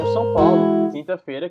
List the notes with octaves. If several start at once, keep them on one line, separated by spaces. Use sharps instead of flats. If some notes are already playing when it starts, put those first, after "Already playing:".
Already playing: G#2 A#4 C5
E3 G#3 E4 F#4